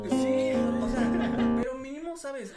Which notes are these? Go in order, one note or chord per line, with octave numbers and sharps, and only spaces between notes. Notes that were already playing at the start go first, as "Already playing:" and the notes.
Already playing: G#2 G#3
C4
D#2
D#2
D#2